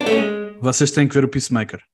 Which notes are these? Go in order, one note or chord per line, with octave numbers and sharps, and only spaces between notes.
D4
A3
C#4
G#3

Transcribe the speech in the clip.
vocês têm que ver o Peacemaker.